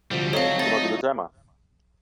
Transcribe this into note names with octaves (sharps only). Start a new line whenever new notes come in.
D2 C3 F3 G3 F4
F#3 C4 D#4 A4 C#5 F5
F#3 A3 D#4 A6
F4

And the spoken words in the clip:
o que não ajuda a desarmar.